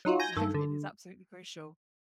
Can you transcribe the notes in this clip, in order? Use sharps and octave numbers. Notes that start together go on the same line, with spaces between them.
F#3 D#4 F4 F#4
G#5 G6 A#6
G2 D#3 A4
D3